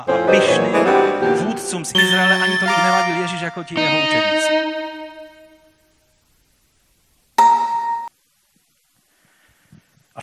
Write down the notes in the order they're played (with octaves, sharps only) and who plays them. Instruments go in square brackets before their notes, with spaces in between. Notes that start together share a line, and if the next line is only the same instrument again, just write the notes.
[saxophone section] F2 A2 F3 C4 C#4 C5
D3 F#3 G3 B4 C5 D#5
E2 A#2 C#5
D3 E3 G#3 A3 C4 D4
G2 G3 C4 F#4 G4
D#2 B2 F3 G4
[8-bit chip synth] F#3 [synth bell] A6 G7
[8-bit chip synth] F5 A#5 D6
[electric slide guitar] D#4
[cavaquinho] A#5